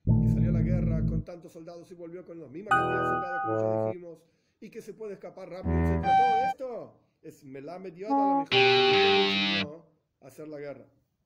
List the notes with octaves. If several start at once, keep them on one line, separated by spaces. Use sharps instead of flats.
A1 A#2 D#3 A3
E2 B2 G5 D#6 F#6
A2
E2
G5
C#4
B2 G4
G2